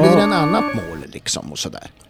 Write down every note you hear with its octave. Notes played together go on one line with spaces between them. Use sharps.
D4 C#5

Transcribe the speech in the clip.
blir det en annat mål liksom och sådär.